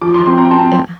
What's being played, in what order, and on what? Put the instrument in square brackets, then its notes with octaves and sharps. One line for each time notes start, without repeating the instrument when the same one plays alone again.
[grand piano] F3 [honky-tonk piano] D6
[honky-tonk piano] C6
[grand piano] C4 [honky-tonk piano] C6
[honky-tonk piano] A#5
G5
[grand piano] C4 [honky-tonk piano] A5